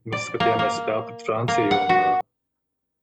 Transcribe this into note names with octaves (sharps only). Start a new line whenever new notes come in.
D5
A#3
A#3
A#3
F#5
F#4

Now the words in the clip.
Mēs skatījāmies spēli pret Franciju un uh,